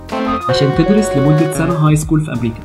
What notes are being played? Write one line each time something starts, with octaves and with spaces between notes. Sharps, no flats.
A3 C4
D#6
F#4 C5
C#5
C#3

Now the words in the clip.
عشان تدرس لمدة سنة high school في أمريكا.